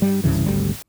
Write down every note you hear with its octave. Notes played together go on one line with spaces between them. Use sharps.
G3
C2 G2 C#3 E3
G#1 D2 G3